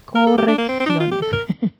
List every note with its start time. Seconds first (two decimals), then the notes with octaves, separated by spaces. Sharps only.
0.15 A#4
0.27 A4
0.38 G4
0.48 D4
0.58 A#3
0.69 C4
0.80 C4
0.86 D#4
0.90 D4
1.00 F4
1.11 G4
1.22 A4
1.33 A#4